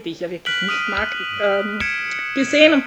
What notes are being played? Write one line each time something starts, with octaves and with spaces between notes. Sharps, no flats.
F6 F#6 B6 D7 F#7
D#6 F6 D7 D#7
F6 G#6 B6 C#7 D7 E7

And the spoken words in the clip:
die ich ja wirklich nicht mag, ähm, gesehen und